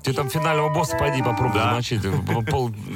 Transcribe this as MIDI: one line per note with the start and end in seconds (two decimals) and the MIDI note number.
0.12 0.28 67
0.32 0.85 75
0.32 0.85 83
0.86 1.16 64
0.86 1.16 71
0.86 1.16 81
1.16 1.75 62
1.16 1.75 63
1.16 1.75 79
1.96 2.48 91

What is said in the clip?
Ты там финального босса пойди попробуй Да. замочить, ты пол,